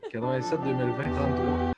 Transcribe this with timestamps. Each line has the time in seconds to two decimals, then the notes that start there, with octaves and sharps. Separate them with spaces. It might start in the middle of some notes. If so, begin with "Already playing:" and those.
0.22 D4 A4
0.43 F3
0.63 D4 G4
0.83 D4
1.03 E2
1.23 E3
1.43 E2